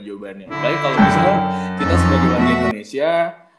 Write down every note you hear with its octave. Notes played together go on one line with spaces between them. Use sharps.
D3 E4
F#2 C#5 G5
F2 C#4 D#4 A4
B2 A3 F#4 E5